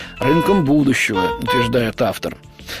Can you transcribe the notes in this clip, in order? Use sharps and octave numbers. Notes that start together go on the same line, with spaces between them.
B4
A#4
B4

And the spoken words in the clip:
рынком будущего будущего, утверждает автор.